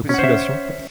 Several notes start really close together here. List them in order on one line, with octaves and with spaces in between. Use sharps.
C#4 F#5 C5 E5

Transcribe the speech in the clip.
possible. compilation.